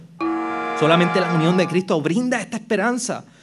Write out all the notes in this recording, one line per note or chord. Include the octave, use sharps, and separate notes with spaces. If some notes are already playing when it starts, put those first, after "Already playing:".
F#3 G#3 A#3 E4 F4 G#5 D6